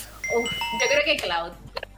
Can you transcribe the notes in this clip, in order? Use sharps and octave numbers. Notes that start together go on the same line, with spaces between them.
C7
F#7
A#5
C7